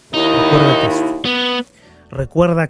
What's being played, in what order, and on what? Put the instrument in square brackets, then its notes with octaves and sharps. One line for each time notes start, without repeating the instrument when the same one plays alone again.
[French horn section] D#2 D#3 E4 [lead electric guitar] D#4
[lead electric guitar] B3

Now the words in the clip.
recuérdate esto, recuerda